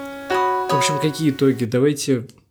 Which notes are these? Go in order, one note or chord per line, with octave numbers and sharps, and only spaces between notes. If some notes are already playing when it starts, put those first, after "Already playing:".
Already playing: C#4
F#4 C#5 B5 D#6
C#5 B5 D#6